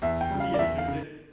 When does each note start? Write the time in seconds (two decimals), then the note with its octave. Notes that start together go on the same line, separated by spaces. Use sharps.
0.02 E2 E5
0.21 G5
0.31 C#3 G3
0.40 F5
0.54 D5
0.59 E2 E5
0.78 F5
0.87 C#3